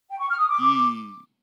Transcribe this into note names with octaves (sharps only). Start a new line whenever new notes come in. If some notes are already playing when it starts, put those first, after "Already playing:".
G5
C#6
F6
D#6
D6